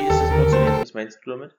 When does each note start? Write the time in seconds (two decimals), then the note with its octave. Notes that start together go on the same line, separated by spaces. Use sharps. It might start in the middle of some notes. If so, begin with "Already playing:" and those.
Already playing: G4
0.10 D#2 A4
0.30 D3 A#4
0.52 A3 C5
0.67 A4